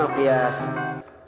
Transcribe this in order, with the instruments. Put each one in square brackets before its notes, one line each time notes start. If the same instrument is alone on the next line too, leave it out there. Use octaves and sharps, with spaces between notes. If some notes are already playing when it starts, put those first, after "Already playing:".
Already playing: [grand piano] C3
[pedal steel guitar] F#4 C5
[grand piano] C#3 [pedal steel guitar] C4
[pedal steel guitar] F#4 C5
[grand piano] C3 D#3 [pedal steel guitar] C4
[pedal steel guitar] F#4 C5